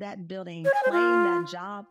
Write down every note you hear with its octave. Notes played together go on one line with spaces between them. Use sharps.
C#5
G#5
C5
F4